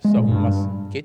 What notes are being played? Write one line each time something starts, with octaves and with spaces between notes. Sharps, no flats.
G#3
A#2
G2